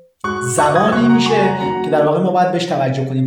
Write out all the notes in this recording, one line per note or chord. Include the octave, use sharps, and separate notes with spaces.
G#2 G#3 F#4 C#6 F#6
C#6 F#6
D#6 G#6
F#2 C#3 A#3 F#4 C#6 F#6
F#5 A#5
G#5 C#6
F#5 A#5
D#3 F#3 A#3 C#4 F#4 F#5 A#5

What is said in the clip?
زبانی میشه که در واقع ما باید بهش توجه کنیم.